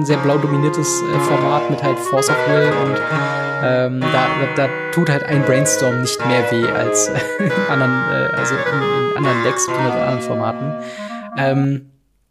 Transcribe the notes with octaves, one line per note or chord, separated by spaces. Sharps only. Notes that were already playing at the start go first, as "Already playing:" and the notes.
Already playing: D#4
C#3 F3
F#4
F4
C#3
B2
A#2
F4
F4
F#4
G#4
B2 A#4
B4
C#5
A#4
B2 B4
A#2 G#4
G#2
A#4
A#2
D#3
C#3
D#3 F#3 F#4
F#4
F#4
A#4
B4
A#4
B4
B4
G#2 C#5
B4
C#5
B4
B4
A#4
G#4
A#2 A#4
B4
G#2 A#4
A#4
G#4
B4
B4
B4
C#5
A#2 B4
A#4
A#2
C#5
B4
A#4
G#4
F4
A#2 F#4
F4
F#4
F#4
B2 F4
D#4
B3
A#3
G#3
A#3
G#3
A#3
B3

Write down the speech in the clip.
ein sehr blau dominiertes äh, Format mit halt Force of Will und ähm, da, da, da tut halt ein Brainstorm nicht mehr weh als äh, in anderen, äh, also in, in anderen Decks beziehungsweise in anderen Formaten. Ähm,